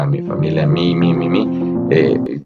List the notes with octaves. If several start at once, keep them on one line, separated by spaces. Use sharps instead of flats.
F3
G2
A#3
F3
F4
C3
C3
F4
C4
F3
F3
A#2
C3
C3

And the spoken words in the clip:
a mi familia, a mí, mí, mí, mí, eh,